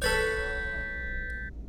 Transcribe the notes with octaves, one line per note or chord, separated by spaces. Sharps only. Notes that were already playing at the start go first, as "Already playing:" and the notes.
A4 B4 C#5 G6 A6 B6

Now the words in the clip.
oh